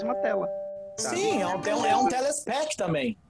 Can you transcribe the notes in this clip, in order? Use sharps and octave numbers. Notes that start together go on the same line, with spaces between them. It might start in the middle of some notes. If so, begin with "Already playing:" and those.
Already playing: G3
A3
C4
D4
F4
D4
G4
G4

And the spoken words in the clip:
de uma tela. Sim, é um, é um, é um telespec também.